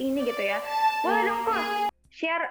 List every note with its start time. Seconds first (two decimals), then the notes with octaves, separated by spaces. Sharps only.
0.21 D5
0.66 A5
1.08 A#3
1.53 G#4